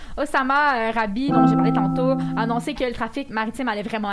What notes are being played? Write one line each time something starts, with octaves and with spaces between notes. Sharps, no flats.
E3 C4 G5 E6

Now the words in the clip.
Osama euh, Rabi, dont j'ai parlé tantôt, a annoncé que le trafic maritime allait vraiment